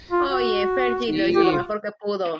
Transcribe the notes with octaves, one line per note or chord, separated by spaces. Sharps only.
F4
F#4
G4
F#4
F4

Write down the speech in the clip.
Oye, Fergie sí, lo hizo lo mejor que pudo.